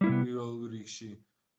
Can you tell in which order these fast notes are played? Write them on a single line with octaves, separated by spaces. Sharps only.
G3 E4 A#3 C3 B3